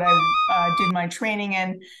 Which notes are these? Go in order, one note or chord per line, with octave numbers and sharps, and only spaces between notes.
D#6
D6
D#6
D6